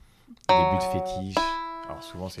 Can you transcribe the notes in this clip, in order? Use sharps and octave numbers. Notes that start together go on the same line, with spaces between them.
F#3
E4